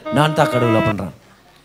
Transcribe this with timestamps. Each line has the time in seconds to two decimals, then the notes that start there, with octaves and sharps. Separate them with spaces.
0.05 D#4
0.40 D#4
0.52 D#4
0.63 E4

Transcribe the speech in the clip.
நான் தான் கடவுளை பண்ணுறான்